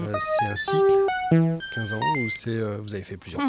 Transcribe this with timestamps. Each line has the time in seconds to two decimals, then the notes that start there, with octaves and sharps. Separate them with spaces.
0.14 D#5
0.39 G#5
0.56 A6
0.68 G4
1.08 F#5
1.31 E3
1.60 G6
2.02 A#5
2.15 C7